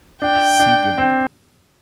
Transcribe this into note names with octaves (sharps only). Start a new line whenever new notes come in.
D4 G5
D4
C4